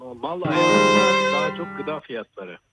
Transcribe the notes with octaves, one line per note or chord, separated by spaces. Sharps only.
D#3
F3 C5
G#3
G3
G3